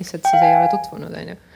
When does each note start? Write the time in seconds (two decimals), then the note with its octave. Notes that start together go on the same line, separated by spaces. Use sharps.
0.25 G5
0.33 F5
0.42 G#5